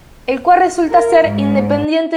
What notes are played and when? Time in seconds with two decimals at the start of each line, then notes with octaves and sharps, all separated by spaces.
0.89 A#4
1.23 G#2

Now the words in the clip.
el cual resulta ser independiente